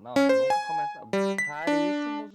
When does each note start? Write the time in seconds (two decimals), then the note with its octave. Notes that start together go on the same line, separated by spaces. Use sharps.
0.16 C#4
0.29 C5
0.50 G#5
1.13 G3
1.38 B6
1.67 D4